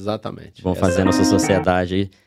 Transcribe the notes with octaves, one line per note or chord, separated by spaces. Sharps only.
C5
C4 D#4 F4 C5 D#6
D#3 A4 A#4 F#5 G5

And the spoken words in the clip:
Exatamente. Vão fazer a nossa sociedade